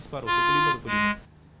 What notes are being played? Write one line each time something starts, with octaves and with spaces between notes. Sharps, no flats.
F4
G#3